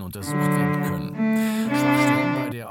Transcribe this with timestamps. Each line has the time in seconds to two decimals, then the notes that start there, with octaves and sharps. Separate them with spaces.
0.25 D3 F#3
1.16 A3
1.67 C3 D4